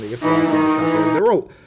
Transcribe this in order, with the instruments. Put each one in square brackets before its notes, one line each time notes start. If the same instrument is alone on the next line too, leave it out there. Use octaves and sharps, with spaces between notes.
[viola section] E3 [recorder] D#4
[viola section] D#3 [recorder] D#4
[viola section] E3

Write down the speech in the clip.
that gets lost in the shuffle, is there were